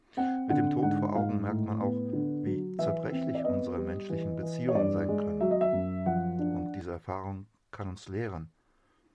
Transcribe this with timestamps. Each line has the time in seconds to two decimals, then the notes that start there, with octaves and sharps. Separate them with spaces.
0.17 C4 F#5
0.49 D3 F#5
0.82 G#2 F#5
1.15 G#2 F5
1.48 A2
1.81 B3
2.13 D3
2.46 F#3
2.79 E3 E5
3.12 C4
3.35 D5
3.44 B3 D#5
3.77 G3
4.09 E3
4.43 E3
4.69 C#5
4.75 G2 D5
5.08 G#3
5.41 F#3 E5
5.51 D#5
5.61 E5
5.73 F#2
6.06 F3 F#5
6.39 D4